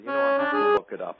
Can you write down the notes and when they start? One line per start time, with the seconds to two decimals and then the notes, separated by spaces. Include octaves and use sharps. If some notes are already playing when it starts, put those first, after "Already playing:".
0.07 C#4
0.38 D4
0.53 G#4